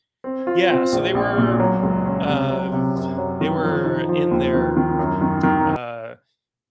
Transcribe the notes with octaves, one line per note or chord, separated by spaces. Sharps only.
C4
F4
C4
A#1
A#1
A#2
F#3
C#2
C#4
C3
F#3
C3
F#2
F#3
D#3
F3
D#4
F3
D#2
D#3
D#3
F#2
D#3
D#3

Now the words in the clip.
Yeah, so they were uh they were in their uh